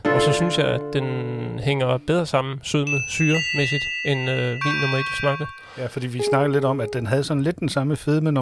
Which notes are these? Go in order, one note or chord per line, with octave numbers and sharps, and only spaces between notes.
D3 F4 A4
E7
B6 F7
C#6 G6 D7
G#4